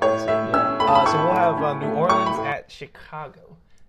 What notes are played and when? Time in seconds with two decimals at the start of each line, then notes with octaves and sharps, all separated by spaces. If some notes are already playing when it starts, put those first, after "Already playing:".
0.02 A2 C#5
0.28 A2 E5
0.53 C#4 E6
0.80 A3 B5
0.87 A5
0.95 B5
1.05 A2 C#6
1.31 A2
1.57 C#4
1.83 A3
2.09 A2 C#6
2.26 B5
2.35 A2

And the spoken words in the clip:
honestly. Yeah. Uh, so we'll have uh, New Orleans at Chicago.